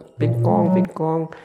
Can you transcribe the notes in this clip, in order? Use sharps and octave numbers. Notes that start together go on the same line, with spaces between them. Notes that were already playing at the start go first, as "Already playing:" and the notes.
A#2
A#2
G#3
F#3